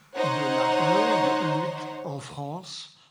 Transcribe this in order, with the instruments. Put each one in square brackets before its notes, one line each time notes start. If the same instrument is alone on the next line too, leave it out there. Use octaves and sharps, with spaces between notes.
[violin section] D#4 C5 C#5 F#5